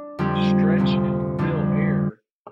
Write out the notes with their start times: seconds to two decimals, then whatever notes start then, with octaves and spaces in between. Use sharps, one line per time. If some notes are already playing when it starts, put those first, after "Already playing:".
Already playing: D4
0.19 F2 D3 G3 C4 G4
0.78 D2 C3 F3 C4
1.38 F2 D3 G3 D4 G4